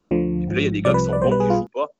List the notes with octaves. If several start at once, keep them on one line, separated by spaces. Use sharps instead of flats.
D2 D3 F3
G#1 G#2 F3
C2 C3 F3 D5
B4
D5
B1 B2 G3 C5
B4
G#4
F4